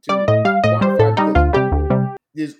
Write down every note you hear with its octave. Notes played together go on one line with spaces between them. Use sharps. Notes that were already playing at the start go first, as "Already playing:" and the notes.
G3 D5
A2 D#5
G3 F5
A2 D#5
G3 C5
A2 A4
G3 D#4
D2 F4
C3 G3 G4
D2
C3 G3